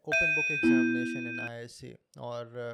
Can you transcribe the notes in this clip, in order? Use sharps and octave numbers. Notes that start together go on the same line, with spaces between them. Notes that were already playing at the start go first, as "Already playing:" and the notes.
E5 G6 D#7
B3 E4